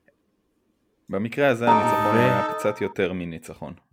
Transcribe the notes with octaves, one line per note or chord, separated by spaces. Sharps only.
D#4 A4 A#5 D6